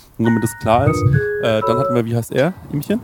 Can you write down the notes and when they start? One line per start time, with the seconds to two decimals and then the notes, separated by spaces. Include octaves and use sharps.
0.24 A#5 F#6 A#6
0.83 D4 F4 A#4 B4 D#6 C#7
1.13 G#4 F#6 G#6
1.45 G6
1.61 F#4 A4 C#5 B5 E6
1.80 C#5 E6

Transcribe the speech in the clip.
und damit das klar ist. Äh, dann hatten wir, wie heißt er, Imchen?